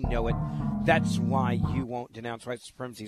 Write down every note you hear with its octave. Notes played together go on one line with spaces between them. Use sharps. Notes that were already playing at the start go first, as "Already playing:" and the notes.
D1
D3 D#3 A3
F1 C#3 G#3 A#3
G#2 F3 A#3
F2 D3 E3 F3